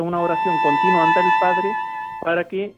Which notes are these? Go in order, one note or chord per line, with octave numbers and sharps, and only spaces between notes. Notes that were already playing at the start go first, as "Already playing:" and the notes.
A5 B5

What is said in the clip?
una oración continua ante el Padre para que